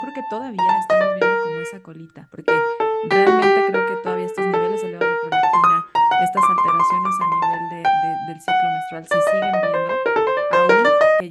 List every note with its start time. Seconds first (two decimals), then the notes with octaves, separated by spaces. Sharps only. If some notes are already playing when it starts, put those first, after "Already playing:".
Already playing: A5
0.59 A#5
0.69 A5
0.90 D#5
1.01 D5
1.21 A#4
2.48 A#4
2.80 A4
3.11 G4
3.27 F#4
3.42 G4
3.74 A#4
4.06 A4
4.38 G4
4.54 A4
5.01 A#4
5.32 F#5
5.43 A5
5.53 C6
5.64 D#6
5.95 A#5
6.11 F#5
6.37 C6
6.43 D6
6.58 C6
6.68 D6
6.80 C6
6.90 C6
7.05 D6
7.21 C6
7.32 C6
7.42 A5
7.53 A5
7.85 G5
8.48 F#5
9.11 D5
9.27 D#5
9.42 F#5
9.53 D#5
9.63 D5
9.74 C5
9.89 C5
10.06 A#4
10.16 A4
10.27 C5
10.37 D5
10.53 C5
10.69 A#4
10.85 D5
11.01 D#5